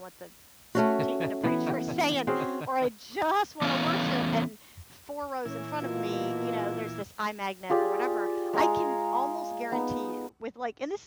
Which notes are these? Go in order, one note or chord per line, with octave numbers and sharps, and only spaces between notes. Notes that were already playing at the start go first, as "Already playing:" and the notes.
A3 C#4 F#4
E3 B3
C4 C#4 F#4 G#4
E3 A3 B3 C#4 E4 F5
A#2 E3 C#4 E4
B2 A#3 F4
F4 G4 G#4 D5
G#3 F5 G#5 A#5
B3 D#4